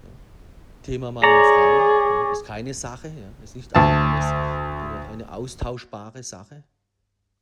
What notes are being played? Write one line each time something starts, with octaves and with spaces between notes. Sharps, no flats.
G#4 C#5 D5 A#5
D2 A5